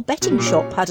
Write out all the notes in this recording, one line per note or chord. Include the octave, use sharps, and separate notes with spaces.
B2
G3
A#2
C#4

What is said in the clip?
betting shop had